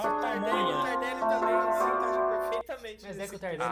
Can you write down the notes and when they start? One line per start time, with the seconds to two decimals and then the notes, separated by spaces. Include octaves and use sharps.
0.04 D4 G#4 C#5
0.51 C4 F4
1.22 A3
1.42 F4 A4 C5 E5
1.80 B3 F#4 C5 D5